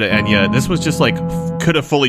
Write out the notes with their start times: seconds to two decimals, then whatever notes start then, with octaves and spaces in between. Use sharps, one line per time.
0.11 F1 G#3
0.74 E3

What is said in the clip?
of Enya. This was just like f- could have fully